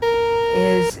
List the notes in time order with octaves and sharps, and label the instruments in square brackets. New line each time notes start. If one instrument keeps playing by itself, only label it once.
[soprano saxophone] A#4